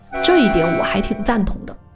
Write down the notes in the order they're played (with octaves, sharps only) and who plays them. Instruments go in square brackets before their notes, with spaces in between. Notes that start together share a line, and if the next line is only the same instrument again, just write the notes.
[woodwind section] C#4 F#4 B4 E5 F#5 G5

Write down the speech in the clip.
这一点我还挺赞同的，